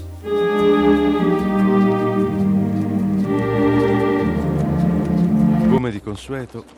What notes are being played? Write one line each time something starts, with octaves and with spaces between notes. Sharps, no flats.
F3 G#3 D4 G#4
A#2 G3 A#3 D#4 G4
G#2 D#3 G3 A#3
A#2 G#3 D4 G4 A#4
D#2 D3 F3 G#3
D2 D3 F3